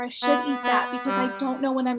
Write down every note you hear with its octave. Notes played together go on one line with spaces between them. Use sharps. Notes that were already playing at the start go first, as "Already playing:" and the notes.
B3
B3
G3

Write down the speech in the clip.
I should eat that because I don't know when I'm